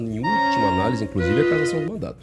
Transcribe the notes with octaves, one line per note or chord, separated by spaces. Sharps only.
C#4 C5 A#5
F4 B4 D#5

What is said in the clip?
em última análise, inclusive, a cassação do mandato.